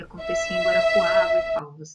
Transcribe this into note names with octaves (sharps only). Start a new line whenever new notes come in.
E5